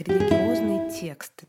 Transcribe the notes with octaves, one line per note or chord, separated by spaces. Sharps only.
G4
G#4
E4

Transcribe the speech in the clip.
религиозные тексты,